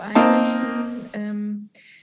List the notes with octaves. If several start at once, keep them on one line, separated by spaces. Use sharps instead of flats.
A#3 C4 D#4 A5